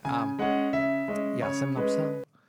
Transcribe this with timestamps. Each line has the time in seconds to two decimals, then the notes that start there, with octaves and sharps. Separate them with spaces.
0.05 C#3 G#5
0.39 G#3 C#4 F#5
0.73 C#3 E5
1.08 G#3 C#4
1.42 C#3 C#5
1.77 G#3 C#4 B4